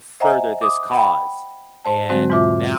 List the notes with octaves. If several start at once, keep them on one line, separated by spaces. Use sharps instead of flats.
C5 D#5 E5 F#5 G#5 A#5
D6 D#6
F#5 G5 B5
G#2 C5 A5
D3 F#3 G#3 C4 F#4 C5
E2 G#2 B2 F4 E5 D6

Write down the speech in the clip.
further this cause. And now